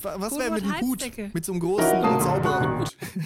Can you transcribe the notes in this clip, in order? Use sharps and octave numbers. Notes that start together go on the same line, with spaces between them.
E3 C#4 D#4 E4 F#4 A#4
A2 C3 F#3 A#3 A5 D#6
F#1 C2 A#2 D3
G#3 F#4 C#6 F#6
A#1 D#3